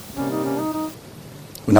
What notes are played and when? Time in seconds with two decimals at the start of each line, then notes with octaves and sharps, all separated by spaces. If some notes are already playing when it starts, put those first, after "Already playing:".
0.15 C3 G3 A#3 C#4
0.30 D#4
0.45 C#4
0.59 D#4
0.73 D#4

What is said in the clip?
una